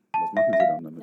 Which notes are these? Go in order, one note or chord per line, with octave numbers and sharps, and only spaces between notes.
A5
E5
E5
F5